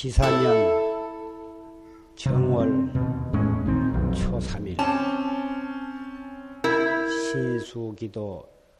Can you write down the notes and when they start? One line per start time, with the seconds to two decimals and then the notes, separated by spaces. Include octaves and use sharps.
0.22 E4 A4
2.25 G2 C3
2.60 C4
2.95 D#2 B2
3.33 E2 A2 G#3 C#4
3.66 A#1 D#3 C4
3.94 B1 F2
4.79 C4 C#4 G#5 A5
6.64 E4 A#4 G#6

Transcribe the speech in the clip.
기사년 정월 초3일 신수기도